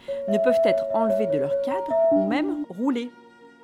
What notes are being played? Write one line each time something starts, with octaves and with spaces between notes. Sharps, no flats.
C#5
E5
E5
C#5
E5
C#5
C#5
C#5
A#5
E5
D4
D4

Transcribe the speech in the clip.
ne peuvent être enlevés de leur cadre ou même roulés.